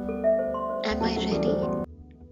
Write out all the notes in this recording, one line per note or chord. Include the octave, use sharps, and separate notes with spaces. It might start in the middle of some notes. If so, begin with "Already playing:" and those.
Already playing: G3 B3
A4
E5
C5
C6
C5
B3 G5
F#3 A3 A5
F#3 A3 F#5
E3 G3 A4
F#3 A3 C5
G3 B3 C6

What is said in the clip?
Am I ready?